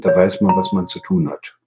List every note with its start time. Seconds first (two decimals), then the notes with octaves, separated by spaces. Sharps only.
0.08 C#5
0.49 A#5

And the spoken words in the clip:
Da weiß man, was man zu tun hat.